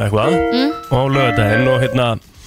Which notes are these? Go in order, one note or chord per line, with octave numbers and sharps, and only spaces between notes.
E4 A#4 F5
E6
D4 D5 F5 E6 B6 C7
C5 C#5 G6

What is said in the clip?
eða eitthvað. Mm. Og á lögadaginn og hérna